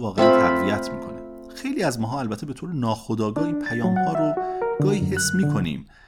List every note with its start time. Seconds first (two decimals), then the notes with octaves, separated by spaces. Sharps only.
0.18 A3 C4 F4 B5
3.37 D4
3.66 A6
3.84 F#3
3.96 F#5
4.15 E5
4.37 F#4
4.62 A#4
4.80 D3
5.02 F#2
5.17 F#6
5.43 D3